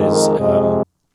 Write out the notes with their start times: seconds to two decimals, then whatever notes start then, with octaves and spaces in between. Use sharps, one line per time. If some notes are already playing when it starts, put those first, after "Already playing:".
Already playing: F2 D#3 G#3
0.10 A#4
0.37 F2 C3 G#3 D#5